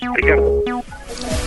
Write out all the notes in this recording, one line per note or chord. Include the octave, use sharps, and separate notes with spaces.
B3
C#2 G#4
B3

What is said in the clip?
Ricardo.